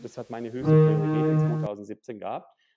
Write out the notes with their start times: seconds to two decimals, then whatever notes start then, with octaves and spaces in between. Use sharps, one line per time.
0.63 D#3
0.99 D#3